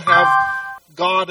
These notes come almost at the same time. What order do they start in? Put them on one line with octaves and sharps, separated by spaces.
D6 G6 G5 C6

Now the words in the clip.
have God